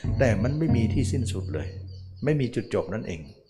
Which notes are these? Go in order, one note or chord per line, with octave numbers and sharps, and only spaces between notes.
F#1 A2
F#2 C3 G#3 A#3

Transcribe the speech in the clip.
แต่มันไม่มีที่สิ้นสุดเลยไม่มีจุดจบนั่นเอง